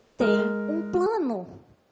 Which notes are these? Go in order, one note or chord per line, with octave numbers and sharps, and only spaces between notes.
G#3 A#4